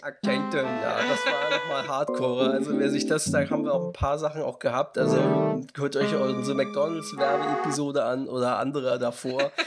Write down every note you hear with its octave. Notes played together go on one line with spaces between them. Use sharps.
G#3 C4 G4
A3 F5 A5 D6
B4
B3 F#4 A#4 C5 D5 C6
A3 A#3 C4 C#4 G4 G#4
A3 C4 D4 E4 G4
G2 D#3 F#3 A#3 C#4
A#3 C4 D4 E4 A4
F3 A4 C5
D#3 G3 A3
G#3 D6
A#3 F#4 G#4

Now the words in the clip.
Den Akzenten, ja, das war nochmal Hardcore. Also wer sich das, da haben wir auch ein paar Sachen auch gehabt. Also hört euch unsere McDonalds-Werbeepisode an oder andere davor.